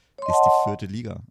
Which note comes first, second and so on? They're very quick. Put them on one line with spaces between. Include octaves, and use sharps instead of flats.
C#5 C6 D#5 A5 F#5